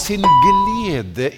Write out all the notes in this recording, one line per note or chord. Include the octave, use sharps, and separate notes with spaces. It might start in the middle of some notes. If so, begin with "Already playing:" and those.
B5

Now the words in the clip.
sin glede